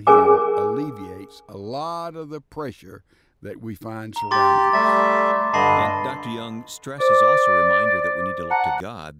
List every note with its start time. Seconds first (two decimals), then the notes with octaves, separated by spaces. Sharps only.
0.07 C#4 G#4 A#4 G#5 D6
4.16 A#5
4.31 G4 C6 D6 A6
4.73 G3 A3 E5 A6
5.54 G2 D3 D#5 A5 B5 C7
7.00 C5 D5
8.51 F#5 A5 A#5